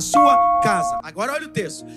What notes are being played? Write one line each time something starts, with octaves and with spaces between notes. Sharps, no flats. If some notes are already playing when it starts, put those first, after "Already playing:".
F5 C#6